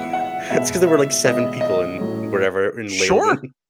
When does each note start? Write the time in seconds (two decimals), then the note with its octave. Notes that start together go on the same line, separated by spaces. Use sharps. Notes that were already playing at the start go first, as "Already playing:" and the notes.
Already playing: E3 G#3 B3 E5 F#5
0.13 F#5
0.50 B2 G#3 B3 E5
0.87 E5
1.24 B2 G#3 B3 D#5
1.61 D#5
1.98 A2 F#3 A3 C#4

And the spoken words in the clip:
It's because there were like seven people in wherever in Sure.